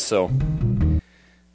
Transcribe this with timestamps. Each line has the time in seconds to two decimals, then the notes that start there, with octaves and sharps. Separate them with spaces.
0.28 C3
0.40 D#3
0.57 A#2 G3
0.77 A1 D#2